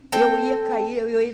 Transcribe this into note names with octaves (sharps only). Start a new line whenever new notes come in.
C4 A4 G5